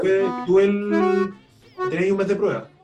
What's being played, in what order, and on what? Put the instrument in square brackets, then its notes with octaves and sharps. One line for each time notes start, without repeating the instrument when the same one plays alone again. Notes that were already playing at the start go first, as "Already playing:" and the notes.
[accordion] B3
E4
F#4
F#4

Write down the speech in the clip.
Tuve, tuve el. Tenía un mes de prueba.